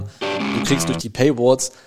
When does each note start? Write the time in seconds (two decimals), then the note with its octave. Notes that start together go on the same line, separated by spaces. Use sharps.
0.22 F#3 D4 G4
0.40 G#3 C#4 G4
0.67 E2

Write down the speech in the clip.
Mhm. Und du kriegst durch die Paywalls